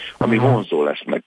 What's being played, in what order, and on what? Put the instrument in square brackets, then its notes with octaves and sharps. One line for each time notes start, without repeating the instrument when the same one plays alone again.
[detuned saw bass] B2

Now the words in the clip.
ami vonzó lesz meg.